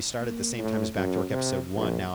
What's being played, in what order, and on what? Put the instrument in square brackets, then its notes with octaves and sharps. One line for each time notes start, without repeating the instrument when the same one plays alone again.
[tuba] A#3
A2
F#2
C3
A#1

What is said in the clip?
started at the same time as Back to Work episode one. Now